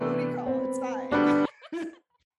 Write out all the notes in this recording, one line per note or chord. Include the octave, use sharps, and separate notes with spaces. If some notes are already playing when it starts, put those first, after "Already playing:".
Already playing: C3 E3 A3 B3 D4
C4
D3 G3 B3 D4 F#4